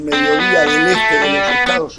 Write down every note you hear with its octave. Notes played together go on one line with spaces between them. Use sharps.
C4
B3
B3
A3
G3
B3
B3